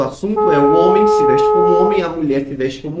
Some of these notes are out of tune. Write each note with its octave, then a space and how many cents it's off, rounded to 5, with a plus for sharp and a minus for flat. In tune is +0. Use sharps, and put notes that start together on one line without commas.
G#4 +40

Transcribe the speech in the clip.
assunto é o homem se veste como homem, a mulher se veste como